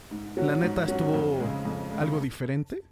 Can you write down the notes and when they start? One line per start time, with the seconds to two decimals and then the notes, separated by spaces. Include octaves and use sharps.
0.11 G#2
0.37 F#3 C#4 F#4
0.63 G#2
0.88 F#3 C#4 F#4
1.14 F2
1.40 C#3 G#3
1.65 F2
1.91 C#3 G#3